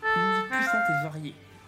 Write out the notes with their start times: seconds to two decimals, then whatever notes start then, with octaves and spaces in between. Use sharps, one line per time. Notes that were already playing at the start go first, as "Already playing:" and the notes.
0.03 A4
0.51 C4
0.67 F5